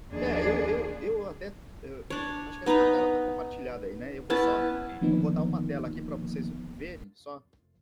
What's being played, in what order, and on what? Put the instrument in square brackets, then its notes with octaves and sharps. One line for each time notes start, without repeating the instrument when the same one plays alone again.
[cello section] D#2 F3 D4 G#4
[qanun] D4 C#5
B3 D#4 B4 A#5
B3 C#4 E4 A5
[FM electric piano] D3 D#3 F3 A#3 B3 D#4